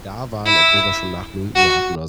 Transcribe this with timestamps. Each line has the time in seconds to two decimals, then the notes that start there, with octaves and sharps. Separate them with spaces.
0.46 E4
1.56 F#4